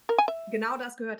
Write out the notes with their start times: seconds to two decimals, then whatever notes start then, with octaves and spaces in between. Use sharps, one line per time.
0.09 A#4
0.18 G#5
0.28 E5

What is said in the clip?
genau das gehört.